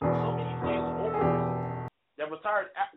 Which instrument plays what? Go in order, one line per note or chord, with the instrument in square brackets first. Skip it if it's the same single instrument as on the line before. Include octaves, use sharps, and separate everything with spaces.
[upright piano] E1 E2 B2 G#4
E1 E2 B2
A4
G#4
E1 E2 B2 G4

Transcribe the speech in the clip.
so many players over him that retired